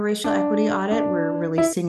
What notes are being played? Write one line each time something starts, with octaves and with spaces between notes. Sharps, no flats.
D4
D4
E4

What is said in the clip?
racial equity audit. We're releasing